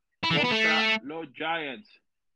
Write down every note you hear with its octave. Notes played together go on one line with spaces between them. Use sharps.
E4
E3
D4
B3
A3